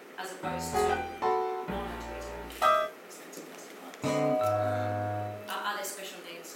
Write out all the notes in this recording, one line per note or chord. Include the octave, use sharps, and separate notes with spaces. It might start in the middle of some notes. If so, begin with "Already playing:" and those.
E2
E1 F#4 G#4
G5 F#6
F#4 A4 F#5 A5 B5 C6
A#1
D#5 E5 D6 D#6 G6
D3 G#3 B3 C4 F#4
G#2 E6